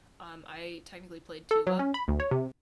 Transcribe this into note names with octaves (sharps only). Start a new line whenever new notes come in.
A4
F#3
C#4
B5
D2
C#5
C3